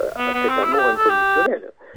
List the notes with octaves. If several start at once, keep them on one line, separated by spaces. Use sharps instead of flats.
B3
B3
C4
E4
A4
G4
A4
G4